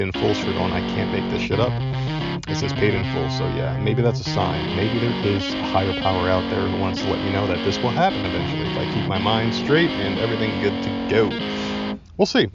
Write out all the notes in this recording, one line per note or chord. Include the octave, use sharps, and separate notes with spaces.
C#4 F4
C4 D#4
F#3 A#3
C#3
G#2
A#2
C3
C3
D#3
C#3 F3
D#3
C#3
C3
A#2
C3
D#3
C#3 F3
D#3 F#3
F3 G#3
G#3 C4
A#3 C#4
F#3 A#3
A#3 C#4
C#4
C4 D#4
C4 D#4
A#3 C#4
C#4
C4
A#3 C#4
C#4
C4 D#4
A#3 C#4
G#3 C4
F#3 A#3
C4 D#4
C4 D#4
C#3 F3
D#3
D#3 F#3
D#3 F#3
C#3 F3
G#3
F#3 A#3
D#4
C#4 F4
C4 D#4
G#3 C4
A#3 C#4
A#3
G#3 C4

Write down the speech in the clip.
in full shirt on. I can't make this shit up. It says paid in full. So yeah, maybe that's a sign. Maybe there is a higher power out there who wants to let me know that this will happen eventually if I keep my mind straight and everything good to go we'll see.